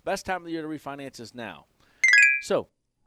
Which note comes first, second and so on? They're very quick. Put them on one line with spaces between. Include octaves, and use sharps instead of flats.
C7 B6 G#6 D#7 D7